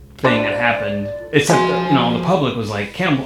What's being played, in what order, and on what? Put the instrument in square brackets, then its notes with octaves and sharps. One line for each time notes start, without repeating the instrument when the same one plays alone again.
[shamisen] D4 F#4 C5 [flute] D5
[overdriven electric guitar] F3 C6 [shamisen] G#3 [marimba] F#4 [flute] G#5